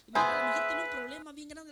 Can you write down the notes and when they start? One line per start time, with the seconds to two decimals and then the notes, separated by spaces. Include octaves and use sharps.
0.15 B3 G#4 B4 C5 E5 G#5